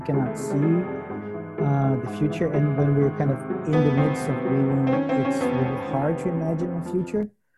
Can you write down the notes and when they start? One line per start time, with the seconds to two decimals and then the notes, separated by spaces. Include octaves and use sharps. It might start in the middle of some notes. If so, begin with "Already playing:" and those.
Already playing: F2 C3
0.14 D#3 G#3
0.26 A3
0.38 C3
0.50 G3
0.62 F#3 G#3
0.86 F2
1.10 G#2
1.34 E3
1.58 E3 G#3
1.82 G#2
2.06 G#2
2.30 E3
2.53 E3 G#3
2.78 G#2
3.01 D#3
3.25 C3
3.50 F#3
3.73 F2 B3
3.97 D#3 C4
4.21 C3
4.45 F#3
4.69 F2
4.87 C4
4.92 D#3 C#4
5.09 C4
5.17 C3
5.25 C#4
5.40 F2 B3
5.65 F2
5.89 D#3
6.13 C3
6.36 F2
6.61 F2
6.85 F3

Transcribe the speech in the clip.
cannot see uh, the future, and when we're kind of in the midst of grieving, it's really hard to imagine the future.